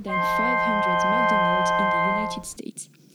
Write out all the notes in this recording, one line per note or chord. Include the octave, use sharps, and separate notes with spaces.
F3 D#5 G5 C6